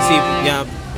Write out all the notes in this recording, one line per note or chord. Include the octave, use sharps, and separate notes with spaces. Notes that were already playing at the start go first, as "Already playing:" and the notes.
Already playing: F3 C4 G4 D5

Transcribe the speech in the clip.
sí ya